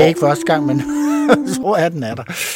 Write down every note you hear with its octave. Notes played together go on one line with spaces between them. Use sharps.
F4
E4
E4
D4
D4
C4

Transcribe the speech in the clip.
Det er ikke første gang, men så er den er der.